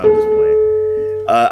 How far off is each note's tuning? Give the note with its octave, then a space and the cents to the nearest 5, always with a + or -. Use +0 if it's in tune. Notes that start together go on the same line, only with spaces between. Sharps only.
A4 -40